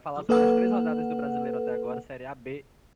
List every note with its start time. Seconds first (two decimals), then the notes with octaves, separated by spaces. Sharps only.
0.29 A#3 A4 B4 F#5